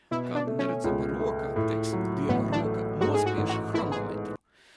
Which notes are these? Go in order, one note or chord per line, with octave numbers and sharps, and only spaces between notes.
B2 E4
D4
A3
C#4
C#2
A3
A2
F#3
A1 B3
D4
A3
G#2 F#4
G#4
F#4
A1
F#4
B3 E4
G#4
G#3